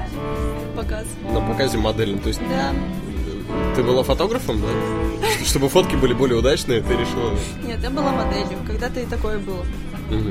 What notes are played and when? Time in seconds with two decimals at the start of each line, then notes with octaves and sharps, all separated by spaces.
0.12 D3 A3 D4
1.23 A2 G3 D4
2.35 F#3 B3 E4
3.47 D3 F#3 A3 E4
4.59 A2 E3 A3 E4
5.70 D3 F#3 A3
6.82 D3 G3 B3 E4
7.95 D3 F#3 C4 E4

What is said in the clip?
показ. На показе модельном. То есть Да. ты была фотографом, да? Чтобы фотки были более удачные, ты решила... Нет, я была моделью. Когда-то и такое было.